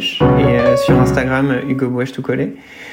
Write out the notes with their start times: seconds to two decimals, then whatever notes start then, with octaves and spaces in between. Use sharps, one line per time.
0.20 C#2 B2 F#3 C#4 B4
0.44 C#5
0.59 D5
0.66 C#5
0.88 C#2 B2 F#3 C#4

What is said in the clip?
et euh, sur Instagram, Hugo Bouèche tout collé.